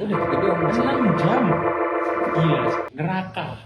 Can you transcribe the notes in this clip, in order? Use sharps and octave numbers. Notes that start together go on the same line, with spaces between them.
E4 F4 A4 B4 C5 D5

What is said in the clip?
Udah gitu doang 6 jam? Gila sih neraka.